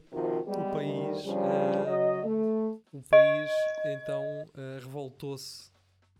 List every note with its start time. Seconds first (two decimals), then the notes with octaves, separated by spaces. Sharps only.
0.12 C3 D#3 F3 F4 F#4 A#4
0.46 G3 G#3 B3
0.82 D2 D#3 G3
1.24 G2 C#3 F3 G3
1.85 F#3 D#5
2.24 A3
3.13 D#5